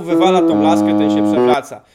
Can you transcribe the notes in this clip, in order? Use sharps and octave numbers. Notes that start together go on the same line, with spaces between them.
E3
F#3
E3
G#2
B2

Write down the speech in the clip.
wywala tą laskę, ten się przewraca.